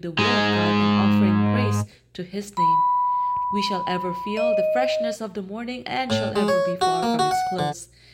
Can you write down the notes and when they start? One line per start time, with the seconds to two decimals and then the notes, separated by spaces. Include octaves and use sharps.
0.19 G#2 G#3
2.57 B5
4.37 D#5
6.10 A2
6.36 G#3
6.48 C#5
6.81 F#4
7.03 A#3
7.19 F#4
7.31 F#5
7.59 D3